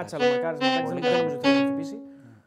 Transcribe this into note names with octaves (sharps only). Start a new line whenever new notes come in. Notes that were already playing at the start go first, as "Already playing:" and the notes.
B3
C4
B3
C#4